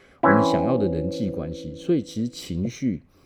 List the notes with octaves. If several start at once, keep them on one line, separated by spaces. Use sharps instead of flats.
E3 C4 C#4 E4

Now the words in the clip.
我们想要的人际关系，所以其实情绪